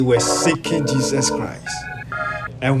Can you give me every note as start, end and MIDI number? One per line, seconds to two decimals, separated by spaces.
0.17 0.54 62
0.17 0.54 66
0.17 0.54 70
0.17 0.54 72
0.17 0.54 73
0.17 0.54 76
0.65 1.45 57
0.65 1.45 62
0.65 1.45 70
0.65 1.45 71
1.66 2.02 78
1.66 2.02 80
2.12 2.47 75
2.12 2.47 77
2.12 2.47 80